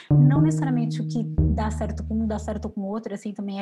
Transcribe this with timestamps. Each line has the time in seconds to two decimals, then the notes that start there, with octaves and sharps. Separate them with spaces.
0.11 D3
0.36 D#3
1.38 D#2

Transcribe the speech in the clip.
não necessariamente o que dá certo com um dá certo com o outro, assim também